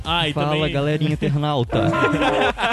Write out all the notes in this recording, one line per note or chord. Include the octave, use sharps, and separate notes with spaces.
C#2 F#2 E4 D5 F5
D#5 B5 C6 E6 F6
D4 D#4
G#4 C5 D5 F#5 A5